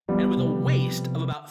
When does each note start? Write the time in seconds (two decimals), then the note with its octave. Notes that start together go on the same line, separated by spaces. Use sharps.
0.08 F3 G3 B3
0.36 C3
0.66 C3